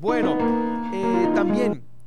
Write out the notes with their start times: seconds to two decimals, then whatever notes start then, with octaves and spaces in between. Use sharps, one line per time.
0.08 D#4
0.23 B3
0.40 A#3
1.03 A#3
1.14 F4
1.24 D#4
1.34 F4
1.49 G#3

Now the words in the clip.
Bueno, eh, también